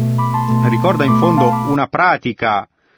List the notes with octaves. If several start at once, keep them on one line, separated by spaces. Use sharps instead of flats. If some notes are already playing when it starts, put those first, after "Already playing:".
Already playing: B2 A3
B5 D6
A5 C6
B2 A3
B2 A3 B5 D6
A5 C6
F5 A5
B5 D6